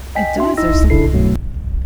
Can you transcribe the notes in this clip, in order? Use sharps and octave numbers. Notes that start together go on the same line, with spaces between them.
D#5 G5 G#5 B6
D4 F#4 E5 C6
D#4 E4 D#5 E6 A#6
B1 C#3 D4 E4 A4 C7
G2 B2 F#3 A3